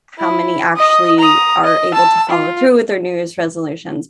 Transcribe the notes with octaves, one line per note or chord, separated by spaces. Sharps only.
E4
D#5 D#6
A#5 D#6
D#5
A5 E6
F4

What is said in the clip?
how many actually are able to follow through with their New Year's resolutions.